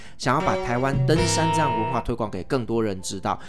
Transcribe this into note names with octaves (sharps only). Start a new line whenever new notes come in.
F#3
C3 F3
G#2 E3 C4 A#4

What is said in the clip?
想要把台湾登山这样文化推广给更多人知道。